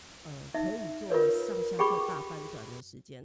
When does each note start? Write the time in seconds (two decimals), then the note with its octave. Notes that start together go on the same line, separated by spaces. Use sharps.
0.54 D#4 E5
1.10 F4 A#4 B4 C#5
1.79 G4 G#4 G5 B5 C#6 D6